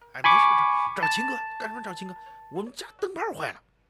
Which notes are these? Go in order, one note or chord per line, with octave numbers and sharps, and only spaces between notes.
G#5 B5 C#6 D6
A5